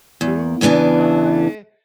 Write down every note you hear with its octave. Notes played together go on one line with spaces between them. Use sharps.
E2
E2 C#3 E3 B3 D4